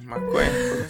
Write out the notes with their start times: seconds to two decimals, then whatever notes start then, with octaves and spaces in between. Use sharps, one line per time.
0.16 F#3 B4
0.28 A#4
0.40 C3 B3 B4